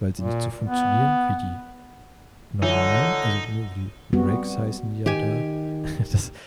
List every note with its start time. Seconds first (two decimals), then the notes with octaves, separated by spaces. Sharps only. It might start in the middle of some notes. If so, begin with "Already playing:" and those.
0.20 A#2
0.65 B3
2.62 D3 E3 D#4 F4 C#5
4.13 G3 B3 C4 F#4
5.06 D#3 G4 G#5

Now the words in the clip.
weil sie nicht so funktionieren wie die normalen, also nur wie die Rex heißen die ja da. Das,